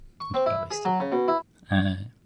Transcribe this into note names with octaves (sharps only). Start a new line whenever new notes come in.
C#6
C4
E4
G#4
F#3
C#3
B2
E4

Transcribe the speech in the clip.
od prawej strony. E,